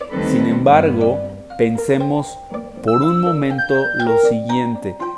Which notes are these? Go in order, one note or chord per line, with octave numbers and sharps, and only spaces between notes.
D2 D#3 G3 C4 A4 B4
G2 B3
E6
G6
A#4